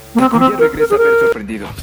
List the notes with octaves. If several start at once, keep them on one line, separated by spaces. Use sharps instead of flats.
A#3
C4
A#3
C4
A#4
A#4
G#4
A#4